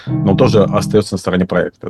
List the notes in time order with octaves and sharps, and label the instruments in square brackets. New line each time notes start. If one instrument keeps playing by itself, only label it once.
[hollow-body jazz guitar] C2 D#3